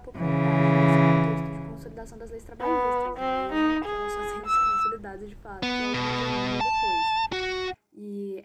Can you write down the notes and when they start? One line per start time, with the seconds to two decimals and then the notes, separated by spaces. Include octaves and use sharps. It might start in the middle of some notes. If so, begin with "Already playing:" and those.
0.17 C#3 E3
2.60 B3
3.18 C4
3.53 D#4
3.85 G#4
4.46 E6
5.63 B3
5.94 B2
6.61 A5
7.33 F#4